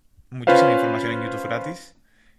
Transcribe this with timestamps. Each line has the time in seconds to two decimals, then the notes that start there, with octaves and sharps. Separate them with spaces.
0.47 C#4 F4 B4 C5 F5